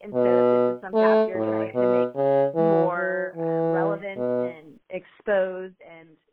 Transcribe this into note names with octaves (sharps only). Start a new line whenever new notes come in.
B2
A3
A2
B2
C#3
E3
F#3
E3
B2